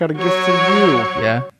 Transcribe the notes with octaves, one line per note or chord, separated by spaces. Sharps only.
F#3 C#5